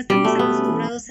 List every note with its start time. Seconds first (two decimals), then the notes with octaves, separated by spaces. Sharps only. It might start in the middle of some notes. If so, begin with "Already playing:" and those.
0.10 B2 G3
0.24 B2 A3
0.39 G3 B3
0.54 C#4
0.69 E3